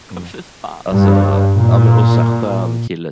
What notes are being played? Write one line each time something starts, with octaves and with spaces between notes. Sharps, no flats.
G2
A#2